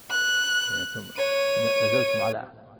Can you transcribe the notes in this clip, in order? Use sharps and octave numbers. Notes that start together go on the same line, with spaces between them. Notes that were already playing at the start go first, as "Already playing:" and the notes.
F#6
C#5 D#7